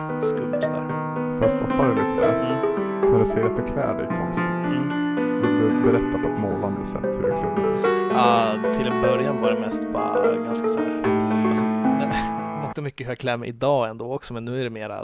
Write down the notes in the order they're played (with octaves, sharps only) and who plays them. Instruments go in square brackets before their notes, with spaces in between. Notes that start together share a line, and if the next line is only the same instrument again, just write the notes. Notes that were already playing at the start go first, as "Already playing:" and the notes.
Already playing: [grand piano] D#3
B3
[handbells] A4
[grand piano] B3
[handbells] D5
[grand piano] D#3 [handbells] D#5
[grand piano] D#3
B3
[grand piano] C4 [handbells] C#5
[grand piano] C4
[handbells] C5
[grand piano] A4
[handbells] B4
[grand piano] E4 [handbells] A#4
[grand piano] A4
[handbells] G#4
[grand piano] G3
[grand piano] G#3 [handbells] G4
[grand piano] E4
[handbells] F#4
[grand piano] B3
E4
F3
F3
D4
D4
B3
[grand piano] D4 [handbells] F#4
[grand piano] B2
[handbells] G4
[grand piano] B2
[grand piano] E3 [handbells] G#4
[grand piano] G3
G3
[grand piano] G3 [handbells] C5
[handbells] B4
[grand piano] E3
[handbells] G#4
[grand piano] G3
[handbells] A4
[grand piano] F#4 [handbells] A#4
[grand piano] A3
[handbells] B4
[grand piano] A3
[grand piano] A3 [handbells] B4
[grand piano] F#4
[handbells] C5
[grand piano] A3
[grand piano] A#3 [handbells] B4
[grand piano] D#4
G#4
[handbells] B4
[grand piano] A#3 [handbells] A#4
[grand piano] A#3
[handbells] A4
[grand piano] D#4
[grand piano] A2 [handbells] G4
[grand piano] A3
[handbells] F#4
[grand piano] A2
[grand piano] E3 [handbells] C4
[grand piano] E3
E3